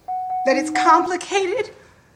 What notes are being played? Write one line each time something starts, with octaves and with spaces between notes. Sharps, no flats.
F#5
F#5
D#4
F#5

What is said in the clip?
That it's complicated?